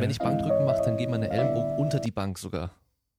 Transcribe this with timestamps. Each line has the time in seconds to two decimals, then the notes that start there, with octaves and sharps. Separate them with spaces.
0.20 G#2 E3 G#3 C4 E4 D#5 F5
0.49 C#5 D#5
0.69 E5
0.79 C#5 D#5
1.30 F5
1.38 D3 G3 B3 E4 D5 E5